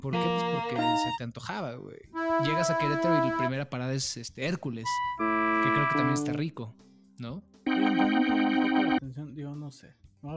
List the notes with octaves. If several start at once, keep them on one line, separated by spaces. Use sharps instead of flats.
F3 A#3
D#4 F5 A#5
E4
B5
A2 E4 D6
D3
C4 D#4 F#5 G5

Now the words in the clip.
¿Por qué? Pues porque se te antojaba, güey. Llegas a Querétaro y la primera parada es este Hércules, que creo que también está rico, ¿no? Oigan, pero a mí me llama un poco la atención, digo, no sé, me voy